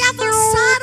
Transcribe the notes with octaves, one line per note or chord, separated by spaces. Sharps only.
A4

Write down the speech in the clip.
avançar